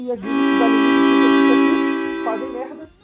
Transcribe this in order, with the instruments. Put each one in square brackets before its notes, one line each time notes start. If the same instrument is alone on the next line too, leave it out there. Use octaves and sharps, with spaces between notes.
[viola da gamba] C#4 E4 G4